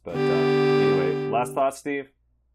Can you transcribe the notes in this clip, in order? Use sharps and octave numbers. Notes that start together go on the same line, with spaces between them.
D3 B3 G4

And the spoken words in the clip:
But uh, anyway, last thoughts, Steve.